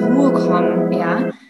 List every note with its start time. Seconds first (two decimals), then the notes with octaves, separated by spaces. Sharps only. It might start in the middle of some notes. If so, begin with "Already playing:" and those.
Already playing: F3 G#3 B3 E4 B4
1.07 C5